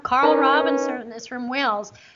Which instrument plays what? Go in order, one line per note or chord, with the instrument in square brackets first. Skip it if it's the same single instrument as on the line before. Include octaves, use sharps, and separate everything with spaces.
[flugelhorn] C#4 [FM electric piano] D#4 B4 D#5 [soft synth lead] A#4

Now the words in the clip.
Carl Robinson is from Wales.